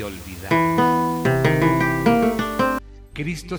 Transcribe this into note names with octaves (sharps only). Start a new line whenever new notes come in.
E3
B3
C3
D#3
E3
G4
A#3
A3
D4
C4